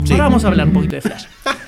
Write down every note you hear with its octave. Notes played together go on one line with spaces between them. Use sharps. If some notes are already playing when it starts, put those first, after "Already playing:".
Already playing: D#2 D3
F#3
A3
G3
F#3
D#3
F#3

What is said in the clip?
Sí. Ahora vamos a hablar un poquito de Flash.